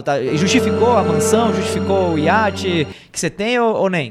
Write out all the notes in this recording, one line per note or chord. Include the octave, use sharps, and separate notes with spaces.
F#2 D#3 G3 A3 A4 F6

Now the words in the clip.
Tá? Justificou a mansão? Justificou o iate que você tem ou, ou, nem?